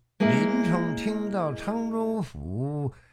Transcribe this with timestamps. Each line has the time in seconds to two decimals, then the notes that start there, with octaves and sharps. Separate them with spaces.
0.20 G#3 A#3 C#4 E4 E5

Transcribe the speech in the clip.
林冲听到沧州府